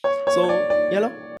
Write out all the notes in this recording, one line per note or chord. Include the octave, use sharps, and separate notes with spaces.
C#5
C#5
C#5
D5
D5